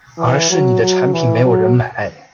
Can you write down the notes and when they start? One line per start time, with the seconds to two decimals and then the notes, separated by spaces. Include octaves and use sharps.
0.18 E3
0.50 F#3
0.81 F#3
1.13 E3
1.44 F#3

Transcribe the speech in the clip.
而是你的产品没有人买。